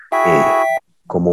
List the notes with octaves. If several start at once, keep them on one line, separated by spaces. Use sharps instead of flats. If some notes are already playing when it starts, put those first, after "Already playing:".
E4 F#4 G#4 E5 G5 B6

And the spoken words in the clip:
Eh, ¿Cómo